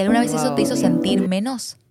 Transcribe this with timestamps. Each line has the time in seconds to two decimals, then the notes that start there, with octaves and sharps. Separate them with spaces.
0.08 B3 D4
0.57 C#4 E4
0.82 B3 D4
1.08 G3 B3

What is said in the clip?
alguna vez eso Wow, te hizo amiga. sentir menos?